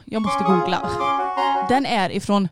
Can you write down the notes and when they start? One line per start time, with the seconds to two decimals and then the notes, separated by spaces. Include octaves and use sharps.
0.15 C#6
0.26 C#4 C6 D6
0.45 G#4 C#6 D#6
0.48 F4
0.63 C#4
0.81 F4 G#4
0.99 C#4 C6 D6
1.18 F#4
1.37 C#4 A#5 C6
1.54 F#4